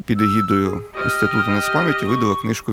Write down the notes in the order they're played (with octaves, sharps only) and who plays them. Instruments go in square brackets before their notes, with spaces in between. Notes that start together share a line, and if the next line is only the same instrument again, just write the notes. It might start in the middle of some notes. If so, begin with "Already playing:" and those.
[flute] E6
G#4
[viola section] G4 D#5 [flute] F6
[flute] F6
C#6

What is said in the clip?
під егідою Інституту нацпам'яті видала книжку